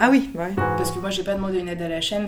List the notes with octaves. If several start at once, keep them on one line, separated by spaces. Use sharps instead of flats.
G#2 E3 F#4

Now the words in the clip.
Ah oui, bah oui. Parce que moi, j'ai pas demandé une aide à la chaîne.